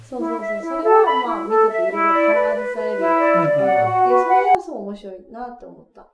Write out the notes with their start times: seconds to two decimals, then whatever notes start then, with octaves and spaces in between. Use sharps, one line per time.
0.19 E4
0.40 E5
0.62 E4
0.84 A4
1.05 B5
1.26 E4
1.48 A4
1.69 E5
1.91 E4
2.12 D5
2.34 B4
2.56 B4
2.77 B4
2.98 E4
3.19 D5
3.41 D5
3.63 F#5
3.84 F#4
4.06 B4
4.27 F#5